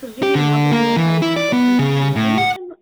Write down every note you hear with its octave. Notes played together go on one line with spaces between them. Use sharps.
G4
D3
A#3
E3
E4
D5
B3
C#3
A2
F#5